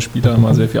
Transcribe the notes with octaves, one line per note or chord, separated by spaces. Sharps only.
A#2
B2
D#3